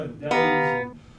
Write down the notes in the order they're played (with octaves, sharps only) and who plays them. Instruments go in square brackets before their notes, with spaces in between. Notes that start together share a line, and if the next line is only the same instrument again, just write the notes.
[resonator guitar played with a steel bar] B3 [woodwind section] G4 F5 A#5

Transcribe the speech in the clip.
and delis and